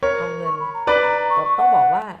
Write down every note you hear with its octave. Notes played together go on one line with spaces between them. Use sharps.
A#4 C#5
C#6
B5
A#5
B4 D5 B5
A#5
A#5
C#6
C#6
F#5